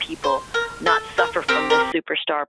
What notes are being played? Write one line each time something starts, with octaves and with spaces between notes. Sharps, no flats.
C5
A#4
A4
A#4
C4 G4 A#4
A#4